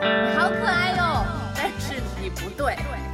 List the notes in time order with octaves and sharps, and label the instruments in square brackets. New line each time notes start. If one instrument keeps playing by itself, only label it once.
[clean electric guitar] G3 A3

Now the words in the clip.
你好可爱哟，你不对。